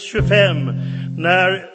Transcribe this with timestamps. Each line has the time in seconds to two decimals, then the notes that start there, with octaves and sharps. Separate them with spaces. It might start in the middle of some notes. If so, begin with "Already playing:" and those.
0.18 C3 F3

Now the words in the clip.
25 när